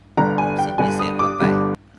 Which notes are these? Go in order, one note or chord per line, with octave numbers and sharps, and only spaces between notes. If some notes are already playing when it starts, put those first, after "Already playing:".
G1 G2 D3 G3 A#5
G#5
G5
G1 G2 D3 G3 G#5
D#6
D6
G1 G2 D3 G3